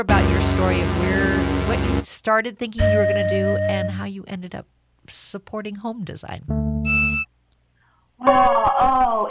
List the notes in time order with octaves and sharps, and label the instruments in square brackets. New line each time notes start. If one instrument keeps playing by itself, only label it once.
[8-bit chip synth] C#2 F#2
[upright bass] G2 [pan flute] D#5
[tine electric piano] D2 D3 A3
[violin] E6
[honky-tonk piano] C#5 C6 C#6